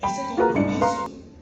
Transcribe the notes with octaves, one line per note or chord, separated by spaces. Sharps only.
G5 B5
F4 F#4 G#4 A#4 B4 A#5
G1 C2 G#2 D4 C#7
B4 F5 A#5 C6